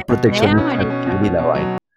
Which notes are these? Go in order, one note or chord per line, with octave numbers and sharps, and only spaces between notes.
B2
B2
B2
C#4
B2
C#4
B2
B2
B2
F#3